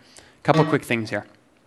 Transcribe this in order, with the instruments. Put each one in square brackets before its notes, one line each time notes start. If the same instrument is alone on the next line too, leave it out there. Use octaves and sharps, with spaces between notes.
[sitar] D#3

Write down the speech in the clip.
a couple quick things here.